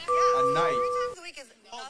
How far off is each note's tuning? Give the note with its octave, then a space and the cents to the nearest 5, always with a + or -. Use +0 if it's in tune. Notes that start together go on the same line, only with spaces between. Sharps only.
B4 +0 D6 +0